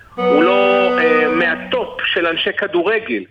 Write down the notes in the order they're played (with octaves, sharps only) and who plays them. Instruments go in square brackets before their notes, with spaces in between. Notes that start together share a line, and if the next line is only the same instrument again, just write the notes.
[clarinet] F#3 [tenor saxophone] B3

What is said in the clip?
הוא לא אה, מהטופ של אנשי כדורגל.